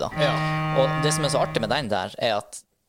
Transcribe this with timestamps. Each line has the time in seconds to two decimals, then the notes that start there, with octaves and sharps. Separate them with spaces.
0.14 D#3